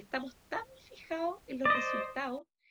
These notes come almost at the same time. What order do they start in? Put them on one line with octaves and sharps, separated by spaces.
D5 D#5 C5